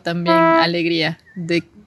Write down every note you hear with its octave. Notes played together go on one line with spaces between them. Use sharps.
E4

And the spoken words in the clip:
también alegría de,